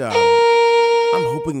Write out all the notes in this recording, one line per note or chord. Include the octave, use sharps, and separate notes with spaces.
A#4